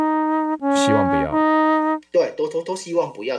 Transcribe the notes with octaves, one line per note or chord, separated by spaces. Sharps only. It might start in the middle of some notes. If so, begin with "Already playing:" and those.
Already playing: D#4
C#4
D#4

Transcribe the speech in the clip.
希望不要。对，都都都希望不要。